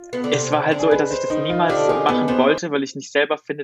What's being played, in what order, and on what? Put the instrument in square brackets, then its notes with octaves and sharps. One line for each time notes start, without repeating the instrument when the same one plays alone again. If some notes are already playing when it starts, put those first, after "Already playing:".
Already playing: [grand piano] F4
[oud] B3
D3
C3
C3
D3
[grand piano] G#4
[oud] G#3 [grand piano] B4
[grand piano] C5
[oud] D#3 [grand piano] D#4
[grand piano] F4
[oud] D3 [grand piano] G4
[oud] D#3 [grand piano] G#4
[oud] B3 [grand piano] B4
[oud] B3 [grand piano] C5